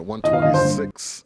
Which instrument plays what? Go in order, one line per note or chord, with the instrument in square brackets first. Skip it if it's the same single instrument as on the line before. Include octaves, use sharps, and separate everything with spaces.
[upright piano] D#3 D#5
F5
G1 D#5
C5
G2